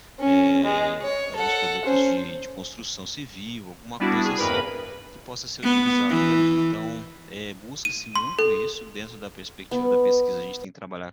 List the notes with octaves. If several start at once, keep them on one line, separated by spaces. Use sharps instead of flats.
C#4
G#3
C#5
A4 F#5
C#4 C5
G3 B3 D4 E4 F#4
G#4
G#1 E2 G2 A#4 B4 B5
B3
E3
D#7
C6
A4
B3